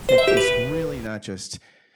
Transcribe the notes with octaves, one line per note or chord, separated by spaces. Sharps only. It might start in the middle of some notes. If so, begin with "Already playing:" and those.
C5
E5
G4
B4